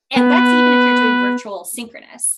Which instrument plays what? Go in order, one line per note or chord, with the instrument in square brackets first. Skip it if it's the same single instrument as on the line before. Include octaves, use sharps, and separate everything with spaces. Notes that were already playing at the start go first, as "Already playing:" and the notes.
[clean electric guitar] B3 [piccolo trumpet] B4